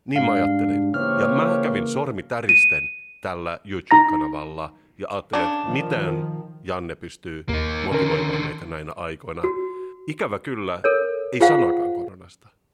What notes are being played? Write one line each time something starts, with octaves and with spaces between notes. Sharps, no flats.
G#2 G3 D4 F5
C#3 E3 A#3 G4 C5 C#5 F6
D#7
D#4 A#5 A#6
C#3 D4
D#3 F3
D#2 A#3 D#4
D3 D#3 C#4 A#4
F#4
A4 A#4 C#5
F4 G#4 C5 F5 F#5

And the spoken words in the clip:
Niin mä ajattelin. Ja mä kävin sormi täristen tällä YouTube-kanavalla ja ajattelin, että miten Janne pystyy motivoimaan meitä näinä aikoina. Ikävä kyllä, ei sanakaan koronasta.